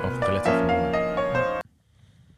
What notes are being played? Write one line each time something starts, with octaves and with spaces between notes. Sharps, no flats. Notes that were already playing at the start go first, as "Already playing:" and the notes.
Already playing: A#2 B4
D5
F3 A#3 C#4 E5
F5
D#5
C#5
C5